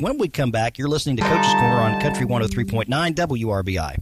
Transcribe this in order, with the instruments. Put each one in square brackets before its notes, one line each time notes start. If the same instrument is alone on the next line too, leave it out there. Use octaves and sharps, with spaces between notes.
[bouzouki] D3 F3 D#4 [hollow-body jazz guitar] G3 [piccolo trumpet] A5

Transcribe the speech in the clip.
When we come back, you're listening to Coach's Corner on Country 103.9 WRBI.